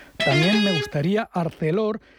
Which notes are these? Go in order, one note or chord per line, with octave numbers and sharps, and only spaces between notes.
E5
F4
G#4
G#4